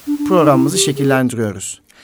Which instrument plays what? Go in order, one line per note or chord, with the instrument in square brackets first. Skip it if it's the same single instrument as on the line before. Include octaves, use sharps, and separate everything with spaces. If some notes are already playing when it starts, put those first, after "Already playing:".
[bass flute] D4
D4
D#4
D#4
E4
G4
G#4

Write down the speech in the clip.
programımızı şekillendiriyoruz.